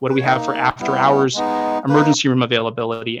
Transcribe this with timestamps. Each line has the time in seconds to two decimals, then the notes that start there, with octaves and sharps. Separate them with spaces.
0.09 B4
0.17 C#5
0.24 A#3 D#4 D#5
0.79 G3 B3 E4
1.34 G#3 B3 D#4
1.89 A#3 D#4 B4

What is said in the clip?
What do we have for after hours emergency room availability?